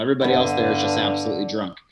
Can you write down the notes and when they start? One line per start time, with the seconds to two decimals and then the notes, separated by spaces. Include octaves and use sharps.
0.22 G2 D3 B3 E4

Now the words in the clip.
Everybody else there is just absolutely drunk.